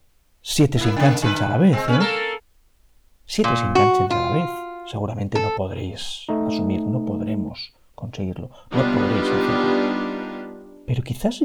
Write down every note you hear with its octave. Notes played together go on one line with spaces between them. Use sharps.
A#3 E4
C#3 A#3
D3 B4
G#3 C4
C#4 G#4 B4
A#3 A4 A#4
A#2
F#4
F4
A4
A3 D#4
G3 B3 D4 D#4 F4 G4